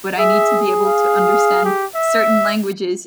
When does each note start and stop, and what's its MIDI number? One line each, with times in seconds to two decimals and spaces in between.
0.18 1.81 68
0.18 0.61 76
0.86 1.63 77
1.65 1.85 67
1.95 2.54 76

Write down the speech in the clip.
but I need to be able to understand certain languages